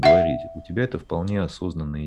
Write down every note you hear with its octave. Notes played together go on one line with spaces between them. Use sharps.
E5 F#5